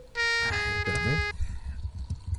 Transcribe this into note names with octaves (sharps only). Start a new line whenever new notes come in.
A#4
G#4
G#4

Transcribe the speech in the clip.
Ay, espérame.